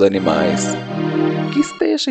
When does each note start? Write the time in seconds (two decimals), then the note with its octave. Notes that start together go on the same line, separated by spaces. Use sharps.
0.11 B2 G3 D#4 F5 G6
0.84 D#3 G3 D#4 F4
1.36 C#6 F6